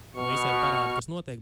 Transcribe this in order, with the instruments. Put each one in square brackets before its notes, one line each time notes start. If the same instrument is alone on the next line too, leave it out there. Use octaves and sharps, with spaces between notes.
[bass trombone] B2 [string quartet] C#6 F6